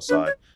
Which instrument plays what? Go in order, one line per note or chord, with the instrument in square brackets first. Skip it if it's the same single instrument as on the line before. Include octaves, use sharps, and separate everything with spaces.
[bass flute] D4 [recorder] B4
[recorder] C#5